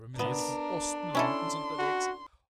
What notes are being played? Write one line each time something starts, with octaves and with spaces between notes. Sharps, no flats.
B3 D4 A#4
C#4 E4 A4 C6
F#4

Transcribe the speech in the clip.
Wir sind Das- nämlich im Osten Londons unterwegs.